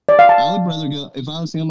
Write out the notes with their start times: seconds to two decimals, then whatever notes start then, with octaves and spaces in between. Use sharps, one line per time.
0.09 D5
0.19 F5
0.29 A5